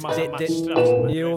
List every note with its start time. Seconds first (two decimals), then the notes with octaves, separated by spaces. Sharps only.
0.09 D#4 B4
0.48 E3
0.76 A#2 B3 B4 F#5 E7
0.96 E1 C2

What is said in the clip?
massa det- matchstraff som Jo,